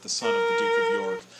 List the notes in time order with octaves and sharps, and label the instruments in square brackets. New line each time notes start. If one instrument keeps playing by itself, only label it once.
[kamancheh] A#4